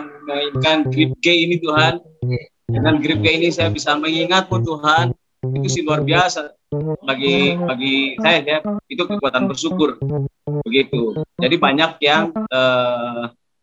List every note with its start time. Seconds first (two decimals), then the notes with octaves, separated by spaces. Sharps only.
0.55 C3
0.85 C3
1.77 C3
2.22 B2
2.69 A#2
2.76 A2
2.83 A#2
3.14 G#2
3.60 G#2
4.51 A#2
4.98 B2
5.43 C3
5.56 C#3
5.69 C3
5.89 D3
6.02 C#3
6.14 D3
6.72 D3
6.81 D#3
7.27 F3
7.37 F#3
7.47 F3
8.18 A3
8.65 G#3
9.10 G#3
9.41 G3
9.71 F#3
10.02 C#3
10.09 D3
10.17 C#3
10.47 D3
10.93 D3
11.16 D#3
11.39 F3
11.62 G3
12.16 G#3
12.36 A3